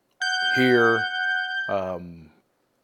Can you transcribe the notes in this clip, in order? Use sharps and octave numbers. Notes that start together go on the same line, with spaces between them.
F#5 G6